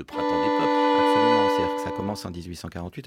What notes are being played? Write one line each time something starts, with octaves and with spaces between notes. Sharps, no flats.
D4 B4